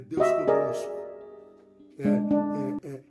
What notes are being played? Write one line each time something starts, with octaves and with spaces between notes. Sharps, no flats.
F#4 G4 D#5 E5
G#4 A#4 D5 D#5
G#3 D4
D4